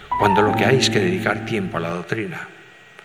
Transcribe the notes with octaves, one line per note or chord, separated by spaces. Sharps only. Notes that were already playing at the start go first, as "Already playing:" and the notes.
B5
A#5
A5
G#5
A2 F3 A#3 C#4 G5